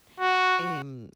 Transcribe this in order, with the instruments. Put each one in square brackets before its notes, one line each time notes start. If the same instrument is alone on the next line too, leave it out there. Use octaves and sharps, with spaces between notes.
[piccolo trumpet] F#4